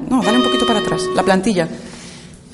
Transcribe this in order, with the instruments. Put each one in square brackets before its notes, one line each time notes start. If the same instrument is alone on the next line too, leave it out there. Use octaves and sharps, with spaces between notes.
[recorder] F#4 [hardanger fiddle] D#5